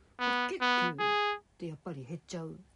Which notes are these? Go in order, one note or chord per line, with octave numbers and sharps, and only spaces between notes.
B3
B3
G#4